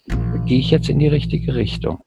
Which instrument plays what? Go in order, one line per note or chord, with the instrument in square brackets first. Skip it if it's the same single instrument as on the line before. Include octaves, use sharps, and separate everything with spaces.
[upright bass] A#1 E3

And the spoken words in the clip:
gehe ich jetzt in die richtige Richtung.